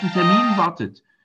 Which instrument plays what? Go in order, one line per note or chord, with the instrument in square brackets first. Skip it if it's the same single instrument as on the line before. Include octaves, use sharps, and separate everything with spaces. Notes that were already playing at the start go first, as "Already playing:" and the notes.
Already playing: [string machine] F5 G5 A5 A#5
[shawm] D#5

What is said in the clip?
einen Termin wartet.